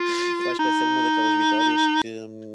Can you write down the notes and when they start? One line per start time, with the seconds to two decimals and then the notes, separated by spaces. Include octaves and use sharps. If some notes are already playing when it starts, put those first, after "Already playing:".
Already playing: F4
0.59 D#4